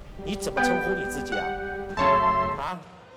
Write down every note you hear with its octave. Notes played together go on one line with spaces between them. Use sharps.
G3
B3 G5
F#5
F#2 C#3 A3 C#5 E5 A5 C6